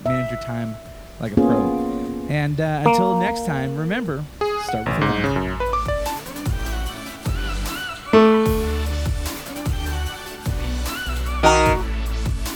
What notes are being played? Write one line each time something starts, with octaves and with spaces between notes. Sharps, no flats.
E5
A#3 B3 C#4 F4 G#4
A#3
G#4
F#5
A1
G#2
C#3
F#2
B4
D6
D5
A5
A3
D#3 D#4 F#4 A#4 A#5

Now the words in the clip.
manage your time like a pro. And uh, until next time, remember, start with a win.